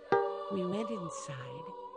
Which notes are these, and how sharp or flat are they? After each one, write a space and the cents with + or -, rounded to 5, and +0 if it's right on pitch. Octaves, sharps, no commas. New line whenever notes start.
G4 +25 A#4 +10